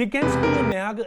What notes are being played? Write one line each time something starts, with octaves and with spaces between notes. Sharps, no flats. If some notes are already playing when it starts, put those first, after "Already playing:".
E1 E2 C3 B4
A#4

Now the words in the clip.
er ganske udmærket,